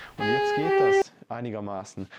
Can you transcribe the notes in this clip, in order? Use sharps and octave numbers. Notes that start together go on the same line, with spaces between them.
G#4
G4